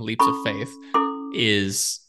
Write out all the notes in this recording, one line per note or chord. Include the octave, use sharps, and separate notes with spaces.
C#4 E4 A4 B5 C#6
C#4 E4 A4 C6 D6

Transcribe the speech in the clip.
leaps of faith is